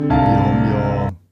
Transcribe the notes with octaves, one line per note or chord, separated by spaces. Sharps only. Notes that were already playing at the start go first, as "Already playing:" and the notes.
Already playing: D3 C4
C2 F5 A5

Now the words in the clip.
wir haben ja